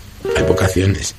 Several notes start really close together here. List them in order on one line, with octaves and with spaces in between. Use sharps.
G4 A#4 A4 E5 C#5